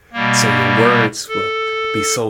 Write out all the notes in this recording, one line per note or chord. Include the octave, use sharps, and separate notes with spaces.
B2 G3 A#3
A4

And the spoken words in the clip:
So your words will be so